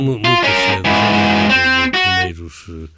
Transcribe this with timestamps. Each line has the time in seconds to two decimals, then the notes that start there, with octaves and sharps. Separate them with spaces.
0.25 F4
0.44 C#4 A#4
0.85 G#2 E3
1.50 C4
1.94 F#4